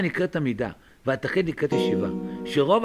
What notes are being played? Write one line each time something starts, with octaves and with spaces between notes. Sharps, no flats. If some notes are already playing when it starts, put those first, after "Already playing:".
F#3 G3 B3 D#4 F#4 A#4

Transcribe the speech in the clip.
נקראת עמידה, והתכלית נקראת ישיבה. שרוב